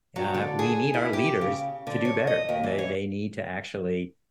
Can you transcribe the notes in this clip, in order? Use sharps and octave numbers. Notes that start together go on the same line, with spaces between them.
F#3
D3
G#4
E4
G4
C#3
D3
C#5
D#5
D#2
E3
C#5